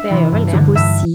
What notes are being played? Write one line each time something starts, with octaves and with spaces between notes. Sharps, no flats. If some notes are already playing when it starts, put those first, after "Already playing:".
Already playing: D4 E5
C3 E3
G2
D3
G2 E5